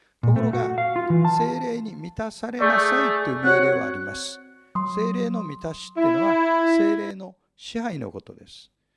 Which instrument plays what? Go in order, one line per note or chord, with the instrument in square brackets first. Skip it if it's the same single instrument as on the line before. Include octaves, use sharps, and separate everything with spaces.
[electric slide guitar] A#2
A3
F#4
F5
F4
E3
A5
[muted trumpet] A3 [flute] G#4 [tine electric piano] D5 C#6 G6
[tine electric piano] C4 F#4 [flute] C#5 [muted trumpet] F#5
[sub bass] F#3 [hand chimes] C6 D#6
[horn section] E4